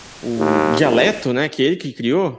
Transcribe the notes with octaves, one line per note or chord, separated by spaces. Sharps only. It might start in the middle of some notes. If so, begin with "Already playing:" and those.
D#2
F1